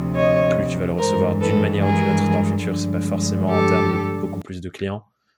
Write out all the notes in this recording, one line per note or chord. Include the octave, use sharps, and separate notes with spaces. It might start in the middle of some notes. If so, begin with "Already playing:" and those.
Already playing: D2 C3 F3
C#5 D#5
G2 E3 G#3 A#4 C5
A4 B4
G#4 A#4
G2 D3 F3 G#3
G4 A4